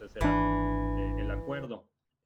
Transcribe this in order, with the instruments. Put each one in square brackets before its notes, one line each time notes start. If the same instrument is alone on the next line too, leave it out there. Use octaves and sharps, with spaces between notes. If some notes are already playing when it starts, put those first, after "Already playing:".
[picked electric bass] G#1 D4 [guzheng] E3